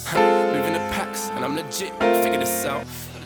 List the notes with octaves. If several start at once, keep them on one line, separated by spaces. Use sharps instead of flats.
G#3 C4 F4 A4
A3 C4 F4 A#4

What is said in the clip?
Moving the packs, and I'm legit, figure this out.